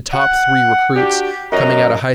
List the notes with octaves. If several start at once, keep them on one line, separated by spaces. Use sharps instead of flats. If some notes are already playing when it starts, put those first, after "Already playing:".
F#5
D4 F#4 G4
F#2 C#5 D#5 A#5